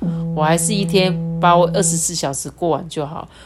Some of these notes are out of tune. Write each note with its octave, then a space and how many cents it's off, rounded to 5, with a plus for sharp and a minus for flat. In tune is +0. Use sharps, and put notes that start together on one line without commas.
E3 +10